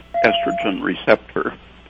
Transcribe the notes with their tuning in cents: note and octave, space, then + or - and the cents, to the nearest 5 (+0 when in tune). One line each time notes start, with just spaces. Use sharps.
F5 -40